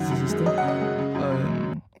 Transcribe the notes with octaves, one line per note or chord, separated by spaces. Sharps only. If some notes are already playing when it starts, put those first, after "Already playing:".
Already playing: F#2 D#3 F#5
F#2
G#3
F#2 D#5
C#3 F#5
D#5
G#3
C#3
F#2
F#2